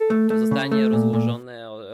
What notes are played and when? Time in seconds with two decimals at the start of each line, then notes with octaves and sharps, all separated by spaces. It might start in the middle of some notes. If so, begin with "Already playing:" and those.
Already playing: A4
0.10 A3
0.30 A3
0.51 C#3
0.72 A3
0.93 A#2
1.13 A#2